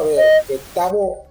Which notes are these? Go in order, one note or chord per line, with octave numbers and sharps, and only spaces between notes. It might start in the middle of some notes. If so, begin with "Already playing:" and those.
D#5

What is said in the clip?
a ver que Tavo